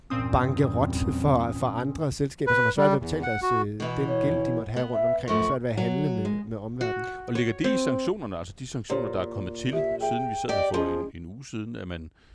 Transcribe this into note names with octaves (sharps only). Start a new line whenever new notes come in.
E2 G2 A#2 C4 C#4 D#6
B4
G3
E2
F#5
F#4
B2 E3
C#5
B3
E5
F#2 F3 A3 C#6
F#3
G#3
F#4
C#5
C4
A#2 G4 C5 C#5
G4 E5
G#4 E5 G5
G4 D5 D#5
F3 C#4 G#4 D#5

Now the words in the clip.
bankerot for, for andre selskaber, som har svært ved at betale deres, øh, den gæld, mm. de måtte have rundt omkring, har svært ved at handle med, med omverdenen. Og ligger det i sanktionerne, altså de sanktioner, der er kommet til, siden vi sad her for en, en uge siden, at man